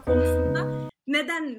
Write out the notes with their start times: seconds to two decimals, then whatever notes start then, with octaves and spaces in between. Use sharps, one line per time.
0.07 E2 B3 D#4
0.46 C#3 G#3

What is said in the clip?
konusunda neden